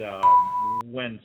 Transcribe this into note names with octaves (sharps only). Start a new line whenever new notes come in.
B5